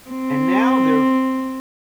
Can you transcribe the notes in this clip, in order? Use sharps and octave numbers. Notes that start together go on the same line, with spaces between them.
C4